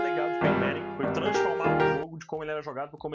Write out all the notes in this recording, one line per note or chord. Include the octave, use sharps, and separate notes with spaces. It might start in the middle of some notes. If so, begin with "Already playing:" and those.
Already playing: F4 G#4
G#1 G2 G3
G#1 G2 G3
G#4
G4 A#4
D#2 D#3 G3 F4 G#4
G4 A#4